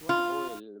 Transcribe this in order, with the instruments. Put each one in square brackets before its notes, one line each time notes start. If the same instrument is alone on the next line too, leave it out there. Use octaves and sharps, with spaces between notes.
[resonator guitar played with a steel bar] F4